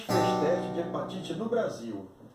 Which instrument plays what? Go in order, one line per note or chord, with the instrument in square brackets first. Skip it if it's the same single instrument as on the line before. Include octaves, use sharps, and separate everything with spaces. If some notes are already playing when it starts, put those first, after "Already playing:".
[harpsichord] B1 D4 G4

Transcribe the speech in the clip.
fez teste de hepatite no Brasil.